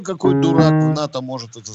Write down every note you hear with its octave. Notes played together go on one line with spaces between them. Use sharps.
C#3
D#3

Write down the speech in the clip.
какой дурак в НАТО может это